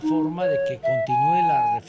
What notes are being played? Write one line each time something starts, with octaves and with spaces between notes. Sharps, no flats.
D#4
C#5
E5
G#5